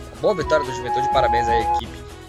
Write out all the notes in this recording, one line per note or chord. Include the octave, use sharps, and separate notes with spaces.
F#4 C#6
B5
C#5 A#5
G#5
F4
B4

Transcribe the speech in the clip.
Boa vitória do Juventude, parabéns à equipe